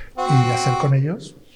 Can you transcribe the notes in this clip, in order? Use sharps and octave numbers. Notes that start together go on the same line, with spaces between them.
C4 F#4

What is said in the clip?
y hacer con ellos